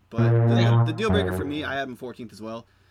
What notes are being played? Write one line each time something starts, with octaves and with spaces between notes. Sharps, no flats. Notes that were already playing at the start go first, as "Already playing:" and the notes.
A#2
F#2